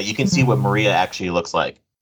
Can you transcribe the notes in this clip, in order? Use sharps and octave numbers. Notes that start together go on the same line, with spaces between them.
G3
F3
C3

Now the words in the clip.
You can see what Maria actually looks like